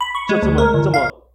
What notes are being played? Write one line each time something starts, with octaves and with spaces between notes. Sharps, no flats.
B5
C#6
G#3
D2
A#4
G1
F5